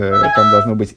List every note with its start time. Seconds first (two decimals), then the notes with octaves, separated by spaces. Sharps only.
0.12 E5
0.23 G#5
0.34 E5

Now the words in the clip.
там должно быть